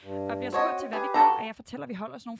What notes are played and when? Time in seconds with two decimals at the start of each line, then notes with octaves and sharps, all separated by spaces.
0.03 G2
0.53 C4 F#4 C#5 D#5
0.93 G4 G#4 B4
1.14 F#4 A4 A#5